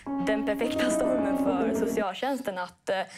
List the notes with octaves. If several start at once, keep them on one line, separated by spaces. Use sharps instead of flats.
C#4
D#4
D#4
E4
D4
C#4
C4
A#3
A3
A#3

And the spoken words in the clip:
den perfekta stormen för socialtjänsten att